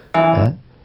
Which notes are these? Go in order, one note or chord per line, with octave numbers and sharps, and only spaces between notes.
E3